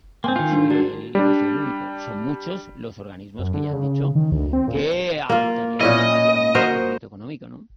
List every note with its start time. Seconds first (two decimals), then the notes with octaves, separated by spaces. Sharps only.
0.24 A#3 C4 G5 G#5 C6 G6
0.36 D#3 F4
0.52 G3 D4
0.70 D4 F#4 A#4
1.15 G3 D4
3.39 F#2
3.54 D3
3.73 C#3
4.15 D#3
4.32 D2
4.53 C4
4.68 A#2
5.29 A#3 F4
5.80 A#2 C#4 E4 D#5
6.55 F#4 A#4 C5